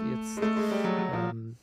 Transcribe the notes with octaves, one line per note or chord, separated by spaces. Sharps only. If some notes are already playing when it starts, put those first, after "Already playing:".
Already playing: A3
G#3
A3
G#3
G3
F#3
F#3
F3